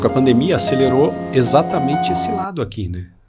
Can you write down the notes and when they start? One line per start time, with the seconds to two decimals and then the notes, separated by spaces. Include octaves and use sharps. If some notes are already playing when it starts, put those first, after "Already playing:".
Already playing: F#2 G#3 G#4
0.09 F5
0.24 G#3
0.55 F3 F5
0.67 D#5
0.80 F5
0.85 F#2
1.16 F3
1.46 F3 F#5
1.70 F#5
1.77 F3
1.93 F#5
2.08 F#2
2.16 F#5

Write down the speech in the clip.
Com a pandemia, acelerou exatamente esse lado aqui, né?